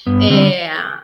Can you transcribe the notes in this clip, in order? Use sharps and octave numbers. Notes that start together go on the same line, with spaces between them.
G2 B3
D3 G3 C4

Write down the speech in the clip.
É,